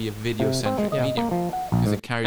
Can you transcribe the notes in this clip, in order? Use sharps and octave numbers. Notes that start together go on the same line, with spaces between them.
C3
C4
G#3
D#5
A#3
F3
F#5
A#1
G#2